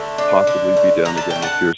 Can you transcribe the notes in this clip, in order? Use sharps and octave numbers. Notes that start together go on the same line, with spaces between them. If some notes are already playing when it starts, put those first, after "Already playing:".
Already playing: D3 A3 A5
D4
D3
A3
D3 A#5
A5
G5
A3
F#5 A5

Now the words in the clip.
possibly be down again this year.